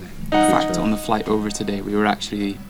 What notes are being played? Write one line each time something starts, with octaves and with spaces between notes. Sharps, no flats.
D#4 F#5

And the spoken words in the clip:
know, In fact, other. on the flight over today, we were actually